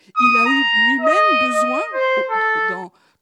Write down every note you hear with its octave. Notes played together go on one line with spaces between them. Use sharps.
D#6
A#5
D#5
D#5
C5
A4